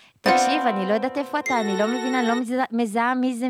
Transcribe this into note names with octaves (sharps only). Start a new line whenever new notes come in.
B3 C4 D4 F4 F#5 A6
F#4 A4 A#6 C7